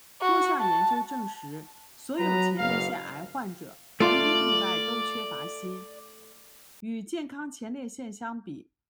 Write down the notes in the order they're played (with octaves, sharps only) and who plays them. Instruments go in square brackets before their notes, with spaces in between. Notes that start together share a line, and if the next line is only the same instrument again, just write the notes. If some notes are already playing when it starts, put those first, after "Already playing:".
[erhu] F#4
A5
[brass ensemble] F#3 B3 B4 A#5
F#1 B2 F5
[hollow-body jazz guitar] A3 F4 [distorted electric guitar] D5